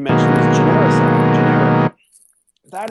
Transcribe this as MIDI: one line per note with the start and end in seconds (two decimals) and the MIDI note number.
0.09 1.87 47
0.09 1.87 51
0.09 1.87 54
0.09 1.87 56
0.09 1.87 58